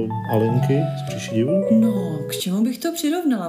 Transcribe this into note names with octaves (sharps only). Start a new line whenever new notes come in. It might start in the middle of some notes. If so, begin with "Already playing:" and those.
Already playing: A2 F#3
A5
A5
G#5
C#3 F#3 E5
F#5
E5
B2 F#3 D5
C#5
D5
B4
B2 F#3 C#5
B4
G#4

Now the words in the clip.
Alenky, z příšedivu. No, k čemu bych to přirovnala?